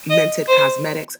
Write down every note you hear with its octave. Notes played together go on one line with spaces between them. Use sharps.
D#5
C5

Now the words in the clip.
Mented Cosmetics